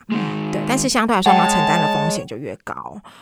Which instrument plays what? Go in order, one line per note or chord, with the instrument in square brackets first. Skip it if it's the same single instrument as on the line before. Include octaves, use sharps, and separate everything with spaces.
[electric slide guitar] D#3 G#3
[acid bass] G#3 [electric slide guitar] C#5 [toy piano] F#5 G5 [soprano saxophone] A5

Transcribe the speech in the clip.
嗯，对。但是相对来说，妈妈承担的风险就越高。